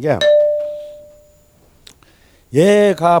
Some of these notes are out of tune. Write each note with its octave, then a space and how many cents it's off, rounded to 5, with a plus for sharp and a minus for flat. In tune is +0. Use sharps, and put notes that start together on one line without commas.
D5 +20